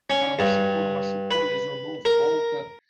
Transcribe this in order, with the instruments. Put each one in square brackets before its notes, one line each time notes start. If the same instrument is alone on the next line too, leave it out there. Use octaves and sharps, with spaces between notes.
[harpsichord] C#4
G2
B4
A#4